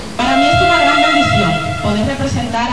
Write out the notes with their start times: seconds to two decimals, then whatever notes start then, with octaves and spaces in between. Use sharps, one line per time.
0.23 E5 F5